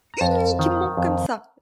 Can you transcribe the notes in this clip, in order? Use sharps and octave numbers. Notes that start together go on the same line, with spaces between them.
A#5
F2 A5
D#3
F2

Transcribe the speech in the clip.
uniquement comme ça.